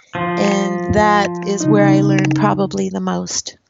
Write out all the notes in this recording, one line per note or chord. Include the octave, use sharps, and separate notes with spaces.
F3
C#3 D#4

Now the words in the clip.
And that is where I learn probably the most.